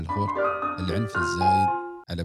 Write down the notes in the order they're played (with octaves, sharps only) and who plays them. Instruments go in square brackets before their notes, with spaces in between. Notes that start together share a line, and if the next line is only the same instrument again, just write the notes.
[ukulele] D4 [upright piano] B5
[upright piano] C6
[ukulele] G4 D5 [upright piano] F6
[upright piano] D#6
[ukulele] D4 [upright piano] D#6
[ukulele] G4 D5
[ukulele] F4 [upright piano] F6
[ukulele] C5 F5 G#5
F4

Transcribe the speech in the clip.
الغور العنف الزايد على